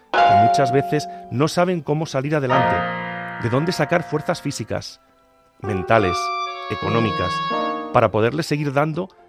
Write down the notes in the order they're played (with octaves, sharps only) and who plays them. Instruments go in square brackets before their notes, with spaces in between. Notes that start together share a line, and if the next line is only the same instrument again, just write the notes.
[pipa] F#3 G#3 F5
[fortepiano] A#2 F3 D#5 A#5
[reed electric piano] F#4 G4
[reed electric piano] F#4 F5 E6 [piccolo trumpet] D6
[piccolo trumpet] C#5
[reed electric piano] D#3 F3
A#3 D4 D#4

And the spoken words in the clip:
que muchas veces no saben cómo salir adelante, de dónde sacar fuerzas físicas, mentales, económicas, para poderles seguir dando